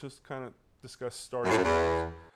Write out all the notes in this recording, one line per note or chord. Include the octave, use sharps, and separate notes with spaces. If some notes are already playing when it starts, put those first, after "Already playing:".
F#2
A2
F#2
E2